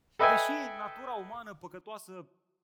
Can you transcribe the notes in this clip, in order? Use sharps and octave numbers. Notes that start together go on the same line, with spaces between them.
A4 B4 D#5 E5 G5 G#5